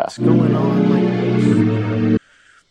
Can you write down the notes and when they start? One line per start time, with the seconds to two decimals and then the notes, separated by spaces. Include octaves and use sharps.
0.16 B2 F#3 A3 D4 F4
0.48 G#4
0.80 A4
1.45 A2 F#3 A#3 D#4 A4